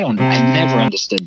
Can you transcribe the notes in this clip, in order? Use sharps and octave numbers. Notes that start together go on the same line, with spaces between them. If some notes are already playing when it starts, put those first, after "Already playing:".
C3